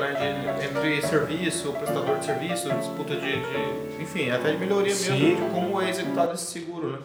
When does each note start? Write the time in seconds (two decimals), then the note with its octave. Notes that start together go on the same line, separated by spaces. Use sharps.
0.15 E5
0.19 C#2 C#3 G3 D5 F5
0.47 C#5 E5
0.75 A#4 D5
1.03 E2 C#3 G3 C#4 C#5 E5
1.75 E5
1.86 A#2 F3 C#4 D5 F5
2.07 E5 G5
2.28 E5 G5
2.49 D5 F5
2.70 C#3 F3 A3 C#5 E5
3.12 F4
3.22 G4
3.32 A4
3.43 A#4
3.53 F2 D3 A3 A4 C#5
4.37 A#2 G3 C#4
5.20 A2 F3 A3 F4 A4
5.40 E4 G4
5.61 F4
5.82 E4 G4
6.03 C#3 G3 C#4